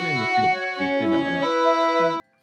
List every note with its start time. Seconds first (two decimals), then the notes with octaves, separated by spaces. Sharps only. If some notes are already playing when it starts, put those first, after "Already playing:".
Already playing: F#4
0.10 E4
0.32 F#5
0.53 C#5
0.76 C#4 C#5
0.98 E4
1.09 C#4
1.20 C#5
1.42 E4 B4
1.64 E5
1.86 B4